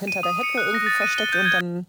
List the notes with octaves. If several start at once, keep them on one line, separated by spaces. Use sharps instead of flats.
D#7
D#6
C#7
F#6
A#6
A6
D#7
G7
G6
G#6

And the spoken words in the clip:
hinter der Hecke irgendwie versteckt und dann